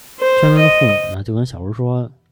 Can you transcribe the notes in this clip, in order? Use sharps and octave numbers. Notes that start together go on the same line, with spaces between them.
C5
D#5